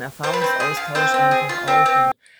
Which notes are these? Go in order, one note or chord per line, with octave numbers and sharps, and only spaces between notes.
C4 C5
B4
C4 C5
G#4
F4
C4 C5
C4
G#4
F4
C4
C4